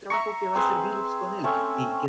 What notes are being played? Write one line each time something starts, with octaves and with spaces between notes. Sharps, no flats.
E5 A#5 C#6
C4 G#4 B4 C5
A3 C4 C#4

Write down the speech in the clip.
trabajo que va a hacer Billups con él y que